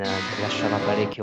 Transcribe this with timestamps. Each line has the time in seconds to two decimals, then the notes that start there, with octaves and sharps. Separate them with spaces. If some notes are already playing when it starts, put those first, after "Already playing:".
0.05 B3 D#4
0.26 A2 C3
0.45 D4 A4 D#5
0.58 D3
0.80 E3 G#3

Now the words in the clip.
eh, lasciava parecchio